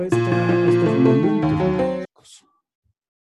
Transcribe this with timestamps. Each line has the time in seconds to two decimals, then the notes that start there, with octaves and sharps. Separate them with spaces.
0.12 A#2
0.32 A#2
0.49 F3
0.68 A#2
0.86 A3
1.05 A3
1.23 D#3
1.42 D#2
1.60 F#3
1.79 C4